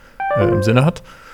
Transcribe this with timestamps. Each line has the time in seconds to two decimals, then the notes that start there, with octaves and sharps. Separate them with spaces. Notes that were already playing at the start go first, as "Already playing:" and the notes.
0.20 G5
0.31 D5
0.41 F4
0.52 C5